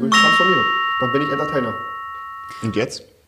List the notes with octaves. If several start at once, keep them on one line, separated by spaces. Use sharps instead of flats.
C#6 E6 A#6 F7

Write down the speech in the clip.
Ich transformiere. Dann bin ich Entertainer. Und jetzt?